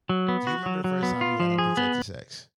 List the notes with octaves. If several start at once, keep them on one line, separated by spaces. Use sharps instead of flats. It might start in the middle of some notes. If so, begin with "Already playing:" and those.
F#3
B3
F#4
F#3
F#3
B3
F4
F3
G#4
B3